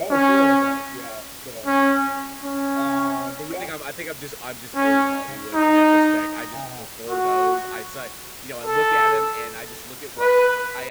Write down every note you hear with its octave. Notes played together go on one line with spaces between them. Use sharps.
C#4
C#4
C#4
C#4
D#4
F#4
A4
B4